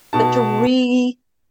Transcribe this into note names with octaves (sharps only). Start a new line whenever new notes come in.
B2 A5